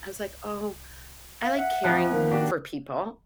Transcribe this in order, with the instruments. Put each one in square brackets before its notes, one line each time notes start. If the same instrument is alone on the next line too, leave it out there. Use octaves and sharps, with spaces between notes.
[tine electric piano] F5
E5 F#5
[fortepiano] F2 F3 F#6
[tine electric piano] D#3 A#3 B3
[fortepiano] D4 F#4 G4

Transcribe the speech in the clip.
I was like, oh, I like caring for people.